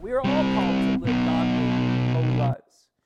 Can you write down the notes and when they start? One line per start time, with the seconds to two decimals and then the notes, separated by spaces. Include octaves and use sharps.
0.24 G3 C4
1.05 B1 B2